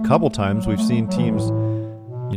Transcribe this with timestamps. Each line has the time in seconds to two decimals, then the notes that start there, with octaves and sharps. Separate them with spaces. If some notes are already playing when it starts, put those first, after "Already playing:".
Already playing: A3
0.52 F#3
0.64 F#3
0.77 A3
0.90 A3
1.08 F#3
1.17 E3
1.26 A2
2.02 B2